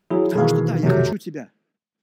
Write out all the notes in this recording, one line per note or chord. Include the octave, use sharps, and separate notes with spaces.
F#3 E4 G#4
B2 D#3 E3 G#4 F5
F#2 C3 F#3 A3